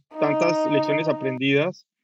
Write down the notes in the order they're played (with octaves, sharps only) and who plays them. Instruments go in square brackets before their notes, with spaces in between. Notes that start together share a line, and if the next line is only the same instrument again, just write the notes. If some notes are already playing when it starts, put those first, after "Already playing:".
[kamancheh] D#4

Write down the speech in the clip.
tantas lecciones aprendidas